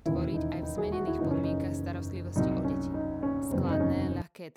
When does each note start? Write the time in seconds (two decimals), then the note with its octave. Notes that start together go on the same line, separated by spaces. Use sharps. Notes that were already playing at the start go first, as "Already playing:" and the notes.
0.06 E1 D#2 C#3 E3 E4
0.34 D#4
0.63 D#4
0.78 G#4
0.92 F#4
1.07 E4
1.19 F#1 F#2 E3 D#4
1.30 C#4
1.44 D#4
2.36 C2 C3 F#3 D#4
2.64 C#4
2.94 D#4
3.23 C#4
3.51 F#1 E2 C3 F#3 C4
3.70 D#4
3.80 C#4